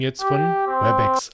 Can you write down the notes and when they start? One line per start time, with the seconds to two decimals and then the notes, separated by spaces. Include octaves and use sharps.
0.21 G4
0.68 C4